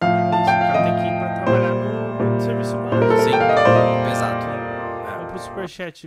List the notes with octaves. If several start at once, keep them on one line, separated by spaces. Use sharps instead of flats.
A2 F3 F5
A5
G5
F5
A2 F3 D#5
A#2 G3 C5
A#2 G3
A#2 C5
G3 A#4
A4
A#4
G5
F5
D#5
D5
A#2 G3 C5
D#5